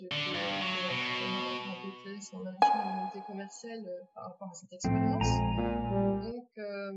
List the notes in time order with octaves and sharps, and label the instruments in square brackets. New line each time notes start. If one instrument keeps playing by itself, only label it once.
[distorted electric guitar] D3
G2
F#3
B2
[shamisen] G#5
[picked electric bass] A2 F3 [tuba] A3 [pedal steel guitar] C4
[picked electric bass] A#1 G#3 [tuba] F2 [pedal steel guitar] G#5 A#5
[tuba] A#2
G3